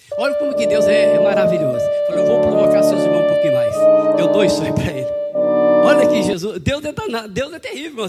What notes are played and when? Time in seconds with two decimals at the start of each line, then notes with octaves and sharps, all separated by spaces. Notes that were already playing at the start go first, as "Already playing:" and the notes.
0.11 D5
0.51 D2 D3 G#3 D5
1.31 D#5
1.71 D5
2.11 D2 D3 F#3 D4 D5
2.51 D#5
2.92 D5
3.71 D3 G#3 D#4 D#5
4.12 D5
4.92 D5
5.32 D3 F#3 B3 D#4 D5